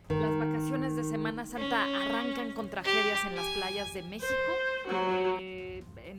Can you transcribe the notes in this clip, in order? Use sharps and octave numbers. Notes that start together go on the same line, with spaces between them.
D#3
C#4
G4
G#5
C5
F#3 F#4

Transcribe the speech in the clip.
Las vacaciones de Semana Santa arrancan con tragedias en las playas de México. Eh,